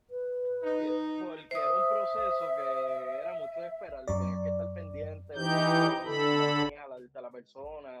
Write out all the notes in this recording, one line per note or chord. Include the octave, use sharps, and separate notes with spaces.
B4
D#4
C5 E5 D#6
F#2 D5
E3 D#4 G4 G6
D3 A4 B5